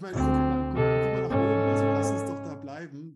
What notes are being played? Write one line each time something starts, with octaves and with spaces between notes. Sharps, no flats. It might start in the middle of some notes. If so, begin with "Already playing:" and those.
D2 C4
C3 A4 D#5
G#2 C#4 A4